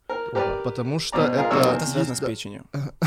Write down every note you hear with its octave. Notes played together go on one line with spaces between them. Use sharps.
A#4
G4 A#4 B4 D5
B2 C4 D5 A#5
G#3 F4 G#4 A#4
B1 C3 A#3 C#5 D5 E6
E2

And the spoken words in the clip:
Опа. Потому что это... Это связано есть- с печенью.